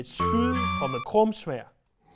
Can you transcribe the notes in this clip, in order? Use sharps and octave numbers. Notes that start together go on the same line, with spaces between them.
F2 A4 C#6
F#3 D6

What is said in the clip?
et spyd og med krumsvær.